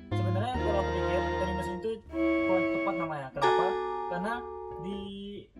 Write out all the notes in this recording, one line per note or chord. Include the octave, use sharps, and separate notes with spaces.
G#2 F4
D#2 D#3 F3 F4 A#5
E4 C#5
F#4 A4 G#5 A#5 D6